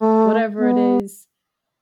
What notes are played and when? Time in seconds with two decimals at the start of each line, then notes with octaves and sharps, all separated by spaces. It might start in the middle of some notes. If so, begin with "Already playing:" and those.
Already playing: A3
0.58 B3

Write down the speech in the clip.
whatever it is.